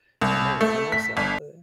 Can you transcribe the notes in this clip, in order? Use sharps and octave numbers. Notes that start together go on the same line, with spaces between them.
C2
A3
B6
G1